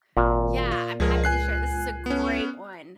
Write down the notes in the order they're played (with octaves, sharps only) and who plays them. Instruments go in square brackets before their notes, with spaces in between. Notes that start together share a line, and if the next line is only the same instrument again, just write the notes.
[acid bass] G#1 [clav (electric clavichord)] A#2
[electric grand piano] F4
[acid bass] C#2 [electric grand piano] F3 G#4 A#4
[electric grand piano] G#5 F#6 C7
B3 C#4